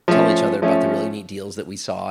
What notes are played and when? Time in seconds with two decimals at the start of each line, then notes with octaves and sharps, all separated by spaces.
0.08 F3 A3 C#4
0.62 F3 A3 C#4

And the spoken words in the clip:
tell each other about the really neat deals that we saw,